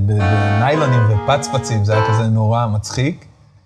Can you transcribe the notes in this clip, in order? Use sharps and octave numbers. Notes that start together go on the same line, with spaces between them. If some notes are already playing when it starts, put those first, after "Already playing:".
A3 C#4 D#4 F4 F#5 G5
G#3 B3 E4 B4 C5
A#3 G#4
C3 E3 A4 C5 A5 B5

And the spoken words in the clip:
בניילונים ופצפצים, זה היה כזה נורא מצחיק.